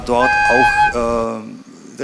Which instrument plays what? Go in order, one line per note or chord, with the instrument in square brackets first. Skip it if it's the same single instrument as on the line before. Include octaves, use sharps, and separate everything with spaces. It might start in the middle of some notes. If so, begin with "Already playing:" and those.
[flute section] G#5 G6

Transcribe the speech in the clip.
dort auch äh,